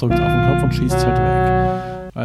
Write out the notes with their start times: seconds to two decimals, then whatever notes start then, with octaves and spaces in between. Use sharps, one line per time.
0.10 B1 D#3 A#3 F4
0.89 F#3